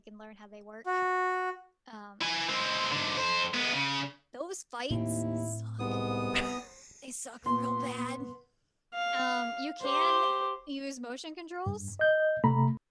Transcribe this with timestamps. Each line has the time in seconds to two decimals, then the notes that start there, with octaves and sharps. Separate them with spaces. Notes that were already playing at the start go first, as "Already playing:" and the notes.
0.86 F#4
2.21 E4 G#5
2.49 G#3 C4
2.91 G#2 D3
3.17 F2 C5
3.54 G#3 B3
3.72 C#3
4.90 D#2 A2 C4 E4
5.79 C2 G#2 B3 D#6
7.46 A#2 B3 C6
8.94 F5
9.81 G4 C5
11.66 G2
11.99 D#5 G6
12.44 C3 A3 A#5 B5